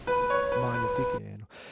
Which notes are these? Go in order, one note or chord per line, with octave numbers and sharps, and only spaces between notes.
B4
C#5
B4
B4
B4